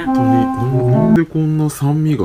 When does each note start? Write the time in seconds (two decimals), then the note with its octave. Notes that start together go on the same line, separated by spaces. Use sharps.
0.04 C4
0.67 B2
0.93 A3